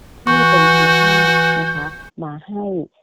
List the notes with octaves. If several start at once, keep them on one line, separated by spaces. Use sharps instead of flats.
E3 F#4 C#6 G6